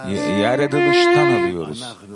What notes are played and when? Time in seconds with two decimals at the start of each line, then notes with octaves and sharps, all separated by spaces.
0.13 D4
0.71 F4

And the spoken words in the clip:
Yaratılıştan alıyoruz.